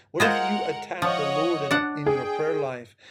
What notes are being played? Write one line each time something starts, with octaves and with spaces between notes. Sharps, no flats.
G#3 F4 A#4 C5 F#5
F3 C#5 D#5 F#5
D4 F#5
G#4 G5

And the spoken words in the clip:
What if you attack the Lord in, a, in your prayer life,